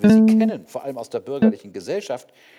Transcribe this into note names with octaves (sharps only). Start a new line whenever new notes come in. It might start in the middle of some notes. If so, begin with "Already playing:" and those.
G#3
A3
A3